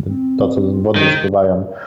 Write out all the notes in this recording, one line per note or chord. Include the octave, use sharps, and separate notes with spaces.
C4
C4
F4
D#3 G#3